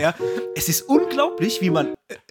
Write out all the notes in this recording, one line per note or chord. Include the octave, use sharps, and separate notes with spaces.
F#4 A#4
F4 A4
D#4 F#4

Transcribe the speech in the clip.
Ja, es ist unglaublich, wie man äh,